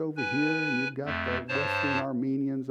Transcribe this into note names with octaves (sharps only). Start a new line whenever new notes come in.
B4 G#5
F2 A3
G2 C5 C#5 A5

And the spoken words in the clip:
over here, and you've got the Wesleyan Arminians